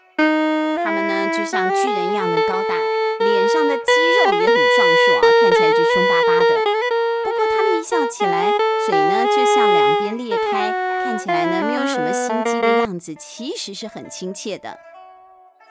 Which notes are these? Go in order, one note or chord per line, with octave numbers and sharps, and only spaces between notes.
D#4
F4
E4
F#4
G4
G#4
A4
A4
A4
A#4
B4
G4
G#4
A4
A#4
B4
A#4
A#4
A4
A#4
B4
A#4
A#4
A4
G#4
A4
B4
A#4
A4
A#4
A4
A#4
G#4
G4
G#4
A4
G4
G#4
A#4
A4
G#4
G4
F#4
F4
E4
D4
C#4
B3
A3
A#3
A#3